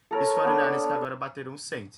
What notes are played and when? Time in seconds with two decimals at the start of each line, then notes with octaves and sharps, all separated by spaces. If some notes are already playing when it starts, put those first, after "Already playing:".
0.11 A4 A#4 C#5
0.44 B3 D4